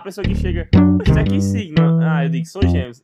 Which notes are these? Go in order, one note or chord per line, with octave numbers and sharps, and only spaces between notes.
D1
F#2 F#3 D4
D#1 C2 C3 D#3
G2
E3
F2